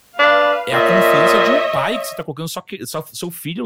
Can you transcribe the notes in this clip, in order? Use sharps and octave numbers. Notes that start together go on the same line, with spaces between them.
D4 B4 F5
A#2 C#5 D#5 E5